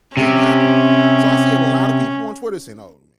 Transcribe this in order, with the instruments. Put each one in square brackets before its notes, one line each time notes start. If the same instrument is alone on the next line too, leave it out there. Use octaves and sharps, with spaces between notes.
[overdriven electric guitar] C3 [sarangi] C#4